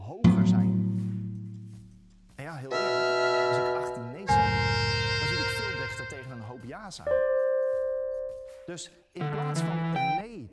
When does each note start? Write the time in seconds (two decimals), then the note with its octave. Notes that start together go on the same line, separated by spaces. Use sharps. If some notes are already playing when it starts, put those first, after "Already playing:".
0.24 A2 F3 F#3 B3
2.71 B2 E5 F6
4.29 C#2 F#2 A2 A#4 C5 G#5
7.07 C5 D5
9.21 D3
9.56 E3
9.96 G5